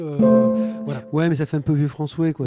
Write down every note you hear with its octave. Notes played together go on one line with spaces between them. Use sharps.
A3 C5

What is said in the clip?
euh, voilà. Ouais, mais ça fait un peu vieux François quoi.